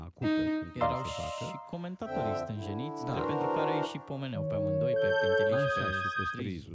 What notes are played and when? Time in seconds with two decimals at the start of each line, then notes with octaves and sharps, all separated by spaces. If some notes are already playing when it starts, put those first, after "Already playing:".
0.23 D#4
0.81 D5 D#5 F5 A#5 C6 E6
2.05 F2 D3 C4 E5 G5
2.55 D3 E4
3.14 E3 D4 F#4 A#4 C5
4.35 D#3 C#5
4.93 A4 G6
5.52 D#6 G6 G#6